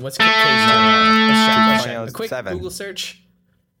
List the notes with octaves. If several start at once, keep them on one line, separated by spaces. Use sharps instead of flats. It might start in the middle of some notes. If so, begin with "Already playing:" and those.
A3